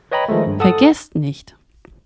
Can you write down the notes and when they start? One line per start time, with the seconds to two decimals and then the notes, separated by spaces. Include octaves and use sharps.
0.12 B4 C#5 D#5 G5 A#5 B5
0.28 D#3 F3 G#3 A3
0.47 G2
0.60 A4 F#5 A5 D#6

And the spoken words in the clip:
Vergesst nicht,